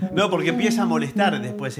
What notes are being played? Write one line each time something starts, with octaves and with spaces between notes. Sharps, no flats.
F#3
B3
A#3
G#3